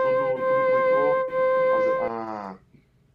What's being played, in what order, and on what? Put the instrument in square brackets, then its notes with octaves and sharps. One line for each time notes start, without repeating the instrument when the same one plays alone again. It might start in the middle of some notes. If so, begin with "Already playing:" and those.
Already playing: [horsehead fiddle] C5
C5
C5